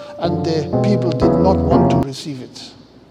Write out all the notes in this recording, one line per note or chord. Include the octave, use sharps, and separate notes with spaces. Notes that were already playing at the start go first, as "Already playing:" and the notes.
Already playing: D5
F#2 D3 F3
B2 G#3 C4
E2 C#3 F#3 B3 E5
E2 C3 F3 A#3 C#4